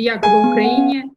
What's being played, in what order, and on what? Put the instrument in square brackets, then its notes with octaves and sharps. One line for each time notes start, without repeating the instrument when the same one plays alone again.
[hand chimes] G#4 [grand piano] G#5
[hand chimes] B3
F#5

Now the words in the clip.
як ва ўкраіне